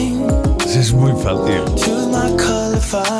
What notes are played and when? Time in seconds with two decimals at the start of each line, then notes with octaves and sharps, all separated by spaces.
0.18 C#4 D#4 G#4
0.52 C#3 F#3 G3 D#4 F4
0.88 F2 A#2 D#3 C4
1.28 E3 C#4 F#4 G4 A#4
1.71 C3 F3 G3 B3 D#4 G#4
2.17 F3